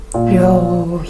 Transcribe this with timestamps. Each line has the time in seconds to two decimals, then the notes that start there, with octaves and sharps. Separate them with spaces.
0.14 A#2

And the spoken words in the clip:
Йоо.